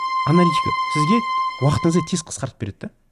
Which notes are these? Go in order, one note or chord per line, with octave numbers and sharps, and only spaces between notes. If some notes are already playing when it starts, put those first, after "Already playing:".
Already playing: C6